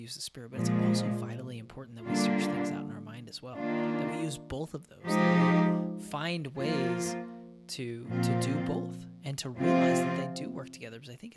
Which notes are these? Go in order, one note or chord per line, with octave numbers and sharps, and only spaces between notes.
A#2 F3 G#3
D3 G3 A#3 D4 F4
D#3 A#3 D4 F4
F3 G#3 D#4 G4
F3 A#3 F4
A#2 F3 C4 F4
C3 F3 C4 F4